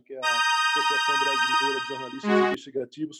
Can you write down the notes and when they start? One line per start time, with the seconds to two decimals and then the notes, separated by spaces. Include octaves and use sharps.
0.22 A#5 D#6 G6
2.23 G#3 F#4